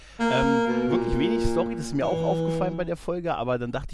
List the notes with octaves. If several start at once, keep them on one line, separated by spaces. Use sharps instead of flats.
A#3
B2
A#2
E3